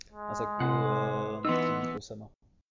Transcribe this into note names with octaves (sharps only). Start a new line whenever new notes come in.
G#3
C3 B4 C5 F#5
E3 B3 D#4 F#5 C6 E6